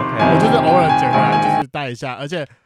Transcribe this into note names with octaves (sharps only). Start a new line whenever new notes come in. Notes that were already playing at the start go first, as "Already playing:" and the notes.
Already playing: G1 F2 C3 D#3 C6 D6
G1 F2 C3 D#3 G#5
G5
G5
G#5
A#1 G#2 D#3 G#5
G#5
G5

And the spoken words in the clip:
OK，我就是偶尔捡回来就是带一下，而且